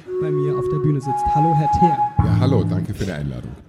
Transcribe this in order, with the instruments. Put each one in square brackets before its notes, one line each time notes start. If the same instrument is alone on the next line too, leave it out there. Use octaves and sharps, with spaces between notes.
[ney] F#4
G#5
[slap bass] G#2 E3 D4